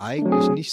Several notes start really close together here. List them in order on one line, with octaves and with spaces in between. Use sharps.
D4 A3 F#3 C4 G#4